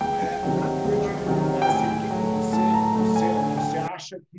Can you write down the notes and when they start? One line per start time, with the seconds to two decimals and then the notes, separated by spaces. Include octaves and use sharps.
0.01 C#2 G5
0.43 C3 D#3 F#3
0.85 C#2
1.27 C3 D#3 F#3
1.62 G5
1.69 A2 G#5
2.11 F#3 A3
2.52 A2 A5
2.74 A#5
2.95 F#3 A3
3.16 G#5
3.37 D3 G#5
3.58 G5